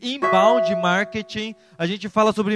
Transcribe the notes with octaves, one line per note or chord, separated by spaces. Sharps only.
F#4 G#4 E5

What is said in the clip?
inbound marketing. A gente fala sobre